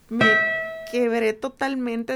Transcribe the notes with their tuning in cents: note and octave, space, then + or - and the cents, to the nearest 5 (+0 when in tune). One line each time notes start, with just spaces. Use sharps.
E5 -25 G5 +0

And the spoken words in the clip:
Me quebré totalmente.